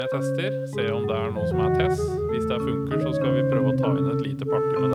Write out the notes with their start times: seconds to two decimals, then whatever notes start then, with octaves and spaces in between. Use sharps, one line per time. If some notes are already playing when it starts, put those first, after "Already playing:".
Already playing: C5
0.12 C#3 C#4
0.73 G#2 G#3 G#4
1.04 F#2 F#3
1.29 F#3
1.35 E2 E3 C5
1.51 C#3 F#4
1.66 D#2 D#3
1.97 G#4
2.08 F#4
2.18 G#4
2.28 A2 A3 A4
2.60 C#3 C#4
2.91 D#3 D#4 G#4
3.01 C#5
3.11 C#5
3.21 C#3 C#4 C5
3.52 C3 C4
3.78 C5
3.83 C#3 C#4 A4
4.46 A4
4.76 C3 C4